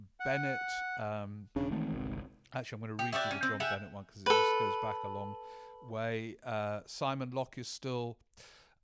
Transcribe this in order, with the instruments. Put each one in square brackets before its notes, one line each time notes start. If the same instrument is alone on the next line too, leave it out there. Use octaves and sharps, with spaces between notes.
[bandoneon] F#5
[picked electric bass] E1 D4 [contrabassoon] C#3
[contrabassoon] G#1 [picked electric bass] D#3 E3 A3
[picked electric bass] G1 C2
[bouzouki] G4
E4 F#4 G4 D5
C#4
C4
G4 E5 F#5 G#5
[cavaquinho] A4 B4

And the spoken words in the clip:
Bennett. Um, actually, I'm going to read you the John Bennett one because it just goes back a long way. Uh, Simon Locke is still